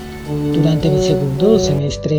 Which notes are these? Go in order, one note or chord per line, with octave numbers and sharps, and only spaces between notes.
D3
F#3
F#3